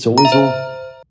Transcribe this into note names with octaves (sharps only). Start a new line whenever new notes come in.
A#5
E5
C5